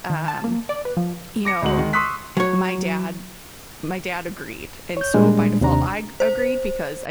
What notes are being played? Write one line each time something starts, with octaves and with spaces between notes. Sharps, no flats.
D#3
A5
A#3
D5
B4
F3
D6 A#6 C#7
D2 G#3 F#4 F#7
D#3 G#3
C6 C#6 D#6 E6 F#6 B6
F#3 C#5
C#5 G6
A#2 G3 G#3 D4
D#2 C3 D4 A#5
C5